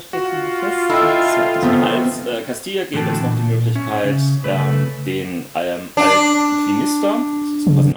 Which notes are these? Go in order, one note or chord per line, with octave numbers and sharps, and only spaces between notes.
F4 F#4
B2 E4 A4 D#5 G5
E2 C#3 B3 C4
A2 D3 E3 F#4 G5 A5
A#2
C#4 E5
C#3
C#3 A3 B4
D4
C#3